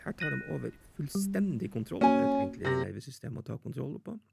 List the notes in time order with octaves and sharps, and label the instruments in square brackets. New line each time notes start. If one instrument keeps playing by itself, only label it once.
[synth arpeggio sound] F#6 A#6 D#7
G3
[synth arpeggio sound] A#3 F#4 [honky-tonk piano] C#4 G#5
[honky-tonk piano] C3 A#6